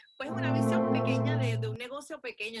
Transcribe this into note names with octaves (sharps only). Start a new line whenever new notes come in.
A#2 A3 C4